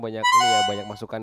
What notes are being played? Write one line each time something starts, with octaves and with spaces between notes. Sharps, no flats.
B5
C6
F#5